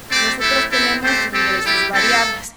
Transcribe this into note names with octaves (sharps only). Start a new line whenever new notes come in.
A3 C4 G4 D5
A3 E4 G4 A4
C4 E4 G4 A4
A3 C4 G4 C5
C4 G4 A4
G3 E4 G4
C4 E4 G4 A4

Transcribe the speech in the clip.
nosotros tenemos ingresos variables.